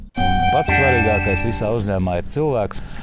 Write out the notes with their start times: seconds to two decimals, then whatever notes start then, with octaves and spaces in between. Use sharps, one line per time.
0.17 F#2 B3 F#5 G5
0.68 F2 G3 D4 E7